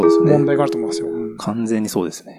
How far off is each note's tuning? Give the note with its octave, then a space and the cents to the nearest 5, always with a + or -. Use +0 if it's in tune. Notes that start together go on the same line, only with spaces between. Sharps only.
E4 +25 G#4 +0